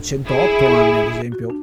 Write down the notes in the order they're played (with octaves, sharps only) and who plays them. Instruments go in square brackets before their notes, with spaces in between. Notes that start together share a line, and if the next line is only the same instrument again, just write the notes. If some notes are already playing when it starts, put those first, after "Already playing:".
[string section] E4 G#4